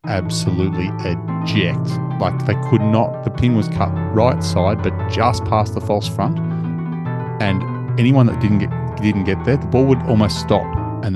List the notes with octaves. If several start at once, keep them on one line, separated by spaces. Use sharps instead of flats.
E3 D#4
F#4
A2
F#4
A2 G4
F#4
A2
A4
A2 G4
F#4
E3
A3 C4
D#4
A2
G4
C3
G3 C5
G3 G4
F#4
C3
G4
C3 A4
C5
C3
D#5
C3
G3
E3 F#4
D#4
G3
F#4
F#2 G4
E3 A4
F#2 B4
B4
F#2
C5
G3 C5
F#2 B4
A2 A4
B3 F#4
A2
B3
A2
E3
A2 E4
F#4
B3
G4
B3 G4
F#4
B3
G4
B2 A4
B4
B2
B2 C5
C5
B3
B4
B2
F#3
E2
E2
E2 A4
B2
E2 G4
G4
E2
F#4
G3
E2
A3 G4
B4
A3
C5
A3 B4
A4
A3
C4
A2 D#4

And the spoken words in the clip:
absolutely eject. Like they could not. The pin was cut right side, but just past the false front, and anyone that didn't get didn't get there, the ball would almost stop, and